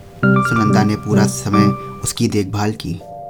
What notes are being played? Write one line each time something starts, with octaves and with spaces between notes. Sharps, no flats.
C3 G3 F6
D6
F6
D6
C3 G3
C3 G3
C3 G3 D6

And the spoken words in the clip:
सुनंदा ने पूरा समय उसकी देखभाल की।